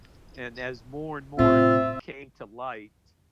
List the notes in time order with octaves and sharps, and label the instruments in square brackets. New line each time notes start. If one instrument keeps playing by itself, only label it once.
[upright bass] A2 C3 [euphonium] C4 [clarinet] F4 [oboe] E5